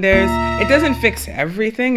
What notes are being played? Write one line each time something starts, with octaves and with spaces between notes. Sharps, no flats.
D2 A#2 E5 A#5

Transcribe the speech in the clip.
there's it doesn't fix everything.